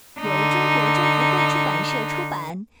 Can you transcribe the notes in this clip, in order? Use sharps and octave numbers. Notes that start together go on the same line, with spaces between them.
D3 D#4